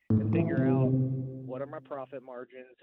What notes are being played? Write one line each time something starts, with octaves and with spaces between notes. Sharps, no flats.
A2
E3
C3